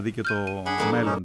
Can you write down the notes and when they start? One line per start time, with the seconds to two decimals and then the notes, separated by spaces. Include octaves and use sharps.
0.25 F6 G6 D#7
0.47 D#7
0.66 D4 G#4 F#5 B5
0.78 F2 A#2 A#3
0.92 G3
1.05 C#4 D#4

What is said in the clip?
δει και το μέλλον